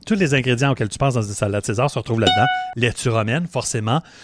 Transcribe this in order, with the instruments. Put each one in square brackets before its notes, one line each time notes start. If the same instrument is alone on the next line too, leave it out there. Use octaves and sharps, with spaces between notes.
[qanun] F#5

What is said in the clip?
Tous les ingrédients auxquels tu penses dans une salade César se retrouvent là-dedans. Laitue romaine, forcément.